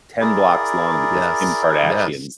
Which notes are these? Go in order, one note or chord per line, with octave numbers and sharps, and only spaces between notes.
E4 G#4 A#4 D5